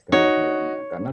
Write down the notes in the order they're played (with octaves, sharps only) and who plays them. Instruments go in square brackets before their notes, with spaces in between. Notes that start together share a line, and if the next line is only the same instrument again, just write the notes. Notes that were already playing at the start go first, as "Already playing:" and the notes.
[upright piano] D#4 F#4 [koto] C#5